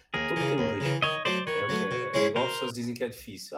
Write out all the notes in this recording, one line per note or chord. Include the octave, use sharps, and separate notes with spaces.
D#2 G#4 A#4
C#3 E3
D#2
C#3 E3
D#3 C#5 D#5
F#3 A3 C5 D5
D#3 B4 C#5
F#3 A3
B2
G#3 C#4 E4 G#4
B2 A#4 C5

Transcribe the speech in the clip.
tudo tem um risco. É, uhum. o que é, é, igual as pessoas dizem que é difícil.